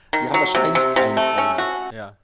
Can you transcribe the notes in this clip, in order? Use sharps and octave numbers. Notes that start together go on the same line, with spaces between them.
D#3
F#3
C3
C3
C3
A3
C#4
F#4